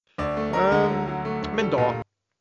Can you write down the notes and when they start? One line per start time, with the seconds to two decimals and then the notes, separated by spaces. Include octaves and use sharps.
0.18 D2 D5
0.37 A3
0.53 A3 A#4
0.72 D3
0.90 F#3
1.07 F#3
1.25 A3
1.42 D2
1.60 G3 A4
1.78 A#2